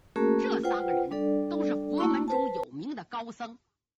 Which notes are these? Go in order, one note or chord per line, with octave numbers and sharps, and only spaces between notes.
A3 A#3 C#4 F#4 G#4 A#4
F4 B4 C5 F#5 G5
G3 D4 A4 D5
A3 A#3 E4 F#4 C#6
B4 C5 A5